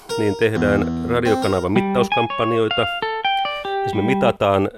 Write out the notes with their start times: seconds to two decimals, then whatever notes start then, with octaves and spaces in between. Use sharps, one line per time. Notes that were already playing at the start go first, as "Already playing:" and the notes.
0.09 A#4
0.56 E2
1.25 C4
1.42 A#4
1.75 G3
2.12 G#5
2.30 C#5
2.71 F5
3.02 A4
3.25 G5
3.45 D5
3.65 G4
3.93 G3